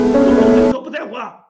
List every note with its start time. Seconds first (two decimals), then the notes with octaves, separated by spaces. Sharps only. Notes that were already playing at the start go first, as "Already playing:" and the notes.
Already playing: G#3 A3 B3
0.14 C#4
0.30 B3
0.38 A3